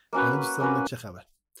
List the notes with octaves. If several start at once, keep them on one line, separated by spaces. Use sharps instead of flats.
A#3 C#4 F#4 B4
A#3 C#4 F#4 B4